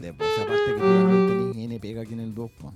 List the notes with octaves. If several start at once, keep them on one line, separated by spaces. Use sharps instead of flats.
A4
G#4
F#3 G4
G4